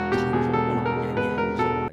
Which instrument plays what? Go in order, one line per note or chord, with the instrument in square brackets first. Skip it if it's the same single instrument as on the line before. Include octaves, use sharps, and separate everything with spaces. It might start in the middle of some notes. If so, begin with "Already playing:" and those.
Already playing: [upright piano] E1 [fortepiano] F#4
[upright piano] B2 [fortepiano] G4
[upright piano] B2 [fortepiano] G#4
[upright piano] E1 [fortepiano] A4
[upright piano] B2
[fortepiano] A#4
[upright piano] G#3
[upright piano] B2 [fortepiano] B4
[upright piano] E1 [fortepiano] A#4
[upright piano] B2 [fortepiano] A4